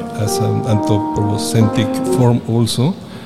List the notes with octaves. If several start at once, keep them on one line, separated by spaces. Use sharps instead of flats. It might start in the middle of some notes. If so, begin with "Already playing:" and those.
Already playing: A#3
G4
D#4
A#3
C4
F#3